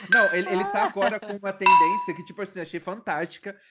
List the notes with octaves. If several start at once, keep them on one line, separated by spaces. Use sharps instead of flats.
G6
B5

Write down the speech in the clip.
Não, ele, ele tá agora com uma tendência que, tipo assim, achei fantástica.